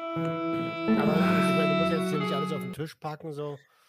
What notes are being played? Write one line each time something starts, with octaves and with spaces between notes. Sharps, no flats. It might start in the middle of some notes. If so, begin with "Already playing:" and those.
Already playing: E4
E3
A3
G#3
F#3
E4
F#4
A4
G#4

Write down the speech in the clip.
Aber also ich meine, du musst jetzt hier nicht alles auf den Tisch packen, so.